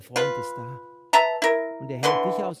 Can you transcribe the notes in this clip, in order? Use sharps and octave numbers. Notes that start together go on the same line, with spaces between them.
F4 B4
B4 E5 A5 A#5
E4 A#4
D3 E3 B4 C6